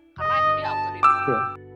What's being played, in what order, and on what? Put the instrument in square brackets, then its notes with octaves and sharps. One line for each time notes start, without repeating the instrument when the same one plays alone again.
[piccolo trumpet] D#5
A5
[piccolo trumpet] G5 [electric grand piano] D6 E6